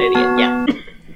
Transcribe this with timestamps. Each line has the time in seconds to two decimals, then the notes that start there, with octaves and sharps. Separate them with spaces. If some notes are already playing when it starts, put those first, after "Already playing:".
Already playing: F#4
0.15 B3 A5
0.38 B3